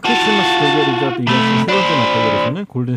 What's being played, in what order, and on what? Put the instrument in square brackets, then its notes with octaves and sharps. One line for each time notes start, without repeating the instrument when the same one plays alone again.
[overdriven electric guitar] F4 F#4 [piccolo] A5
[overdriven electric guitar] C3 A3 [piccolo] B5
[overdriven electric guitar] D4 C5 [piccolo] B5